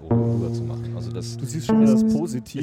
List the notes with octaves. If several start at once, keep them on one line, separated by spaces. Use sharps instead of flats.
A#2
A3